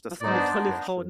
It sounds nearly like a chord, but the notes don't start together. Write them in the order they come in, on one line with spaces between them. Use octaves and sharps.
D5 D#4 C5 B3 D4